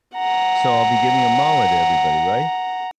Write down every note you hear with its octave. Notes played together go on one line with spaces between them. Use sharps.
F#5 A#5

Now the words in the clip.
so I'll be giving a mala to everybody, right?